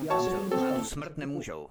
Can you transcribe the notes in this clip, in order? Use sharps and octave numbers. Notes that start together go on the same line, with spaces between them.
F#4 C#5 A5 C#6
C4 A4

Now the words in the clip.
on zemřel. To znamená, tu smrt nemůžou.